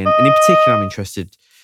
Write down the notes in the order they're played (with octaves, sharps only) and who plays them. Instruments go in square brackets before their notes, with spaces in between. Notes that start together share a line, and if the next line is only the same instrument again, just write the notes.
[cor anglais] D#5